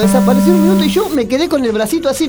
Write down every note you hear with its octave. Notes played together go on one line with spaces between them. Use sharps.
G3